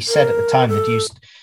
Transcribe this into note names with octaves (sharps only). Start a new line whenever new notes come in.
A#4
A4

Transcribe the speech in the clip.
said at the time they'd used